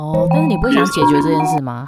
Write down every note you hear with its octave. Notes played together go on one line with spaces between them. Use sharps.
E3
G5
F6
C#6
D4
D4
F#5